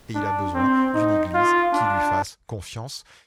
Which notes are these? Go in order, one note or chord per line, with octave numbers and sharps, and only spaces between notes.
D4
C4
D#4
F4
D4